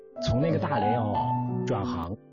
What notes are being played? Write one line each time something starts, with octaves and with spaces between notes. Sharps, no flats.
B3 E5
C#5
G#2 D5
G#5
B3 F#5
B2 A5
F#3
B3